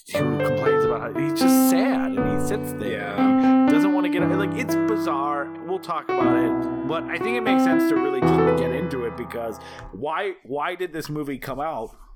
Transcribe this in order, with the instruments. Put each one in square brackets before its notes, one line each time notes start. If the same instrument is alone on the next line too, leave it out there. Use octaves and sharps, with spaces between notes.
[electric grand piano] G2 D3 D5
C5
A4
E4
C4
F#2 D3 B3
C4
C4
D4
G2 E3
E4
F#4
C2 B2 E4
F#4
C4
E4
F#4
E2 C3 E3 F#4
A4
B4